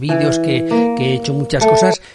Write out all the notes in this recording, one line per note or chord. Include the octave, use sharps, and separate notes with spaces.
E3
A#3
A3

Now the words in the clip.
vídeos, que, he hecho muchas cosas,